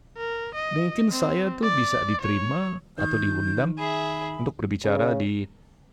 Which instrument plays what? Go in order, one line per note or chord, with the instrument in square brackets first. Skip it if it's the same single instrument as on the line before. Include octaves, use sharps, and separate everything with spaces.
[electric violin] A#4
D#5
C4
D5
C#5
[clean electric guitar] D#3 [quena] G6
[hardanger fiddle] G#4 E5 [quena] B5
[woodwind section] C#3